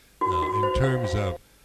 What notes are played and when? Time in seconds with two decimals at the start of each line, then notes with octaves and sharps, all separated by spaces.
0.21 F#4
0.42 F#4
0.63 C5
0.84 F5
1.05 F5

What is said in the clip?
uh, in terms of